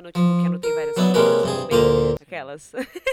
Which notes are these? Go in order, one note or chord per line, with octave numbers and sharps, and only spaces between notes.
F3
A#4
F#3 B3 D4 E4
C3 G#3 A#3 C#4 A#4 B4
G2 C3 G#4
D2 A#2 A#3 C5 A#5 D6